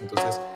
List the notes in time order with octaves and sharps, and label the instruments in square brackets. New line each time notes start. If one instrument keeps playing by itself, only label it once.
[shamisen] F#3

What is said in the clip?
Entonces,